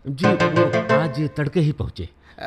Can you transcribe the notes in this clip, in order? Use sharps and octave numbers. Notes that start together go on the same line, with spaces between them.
D3 F3
D3 F3
D3 F3
F3 A3
A3 C4